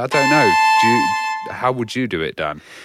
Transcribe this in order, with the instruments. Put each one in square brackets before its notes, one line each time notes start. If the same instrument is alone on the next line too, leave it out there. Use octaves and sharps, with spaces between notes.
[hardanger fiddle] A5 C6